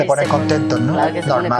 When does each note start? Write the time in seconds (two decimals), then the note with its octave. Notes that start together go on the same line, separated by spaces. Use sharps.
0.25 G#2 D#3 F#3 C#5
0.51 F5
0.76 F#5
1.02 G#5
1.22 F#5